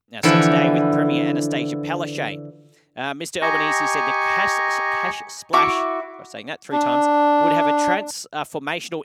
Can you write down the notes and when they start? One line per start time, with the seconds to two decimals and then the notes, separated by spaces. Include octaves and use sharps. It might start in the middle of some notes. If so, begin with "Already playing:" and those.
0.23 D3 E3 F3 E4
3.42 G4 D#5 G#5 A#5 C#6
5.53 E4 F#4 C#6 D6
6.72 D4